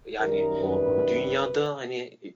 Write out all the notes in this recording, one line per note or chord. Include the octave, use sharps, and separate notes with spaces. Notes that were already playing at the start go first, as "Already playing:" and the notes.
F#2 D#3 G3 A#4
B4